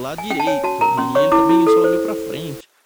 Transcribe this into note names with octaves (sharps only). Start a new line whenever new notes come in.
G#5
C#4 G5
A5
C#5 G#5
F#4 A5
A#4 A#5
C#4 C6
C#5 C#6
E4 D6
E4
A4
C5